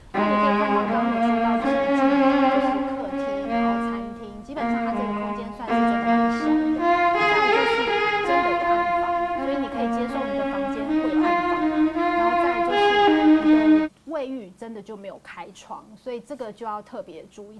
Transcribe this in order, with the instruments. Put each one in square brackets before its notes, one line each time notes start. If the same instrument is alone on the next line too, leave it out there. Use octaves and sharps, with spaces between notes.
[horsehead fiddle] G#3
A#3
C#4
C#4
A#3
A#3
G#3
A#3
A#3
D#4
F4
G#4
A#4
G#4
F4
F4
C#4
A#3
C#4
D#4
F4
D#4
F4
G#4
D#4
D#4